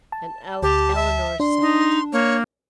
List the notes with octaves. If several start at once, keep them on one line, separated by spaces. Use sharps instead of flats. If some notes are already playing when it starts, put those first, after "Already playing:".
A5
D2 G4 A5
E5
D4 C6
D#4
A#3 C#5